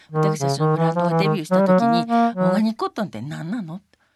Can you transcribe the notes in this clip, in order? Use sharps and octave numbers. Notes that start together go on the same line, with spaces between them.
D#3
C#3
D#3
E3
F3
E3
D#3
F#3
G3
F#3
A#3
A#3
F#3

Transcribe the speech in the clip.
私たちのブランドがデビューした時にオーガニックコットンって何なの？